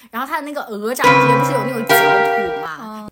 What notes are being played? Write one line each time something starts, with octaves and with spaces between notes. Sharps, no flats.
C#3 C4 B4
G4 A#4 F5